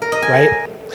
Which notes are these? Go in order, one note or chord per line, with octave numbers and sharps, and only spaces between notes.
A#4
D#5
G#5